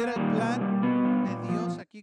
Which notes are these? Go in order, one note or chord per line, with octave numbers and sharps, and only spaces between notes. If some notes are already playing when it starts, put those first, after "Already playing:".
Already playing: A#3
D#3 G3
B2
G3
B2 B3
G3
A#2
F3